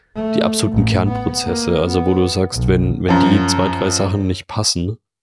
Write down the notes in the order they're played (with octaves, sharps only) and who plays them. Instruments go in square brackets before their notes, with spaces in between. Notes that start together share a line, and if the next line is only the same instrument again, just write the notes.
[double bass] A3
A1
B3
A#3
B3
B1
[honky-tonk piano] F#2 F3